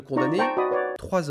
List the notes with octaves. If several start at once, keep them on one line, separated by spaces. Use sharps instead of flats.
D#4 F4 D5 A#5 C#6
C5 G5 A5 A#5 C#6
F#4 D5 D#5 B5 D#6
B4 C#5 D5 F#5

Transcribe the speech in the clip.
condamner trois